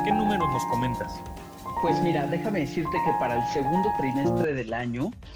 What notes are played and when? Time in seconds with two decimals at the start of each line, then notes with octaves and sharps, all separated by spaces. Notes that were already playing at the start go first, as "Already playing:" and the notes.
Already playing: D3 F3 G#5 A#5
0.11 G5
0.26 G#5
0.40 C6
0.54 A#5
0.70 A#5
1.66 C6
1.77 A#5
1.87 D3 F3 G#5
2.85 C6
2.96 A#5
3.06 G#5
3.36 G#5
3.65 G#5
3.75 A#5
3.86 G#5
4.24 A#2 F3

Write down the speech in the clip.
¿Qué números nos comentas? Pues mira, déjame decirte que para el segundo trimestre del año